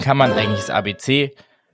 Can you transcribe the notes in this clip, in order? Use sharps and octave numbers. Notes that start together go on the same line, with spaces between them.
E5
C5
A4
C#5